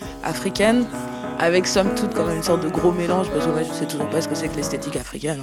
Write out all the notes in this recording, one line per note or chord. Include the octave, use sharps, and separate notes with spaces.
C#2
B2
C#2
B2
C#2
B2
A2 B3
A1 G#3
A1 F#3
A1 G#3
A1 G#3
C#4
E3 B3
E3 D4
G#2
D4
E3
G#1 C#4